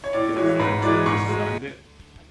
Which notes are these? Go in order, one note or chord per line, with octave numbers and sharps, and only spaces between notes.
C#5
A2 D5
E3 G#3 C#5
G#2 B4
E3 D5
G#3
G#2 C#6
G#3